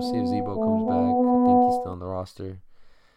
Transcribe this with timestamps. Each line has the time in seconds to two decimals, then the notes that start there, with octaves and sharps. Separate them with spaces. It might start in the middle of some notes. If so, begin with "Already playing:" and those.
Already playing: B3
0.54 A3
0.86 B3
1.18 B3